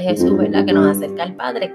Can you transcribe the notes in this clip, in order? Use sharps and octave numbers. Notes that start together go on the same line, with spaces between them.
G#2
F2
G2
G#2
G2
G2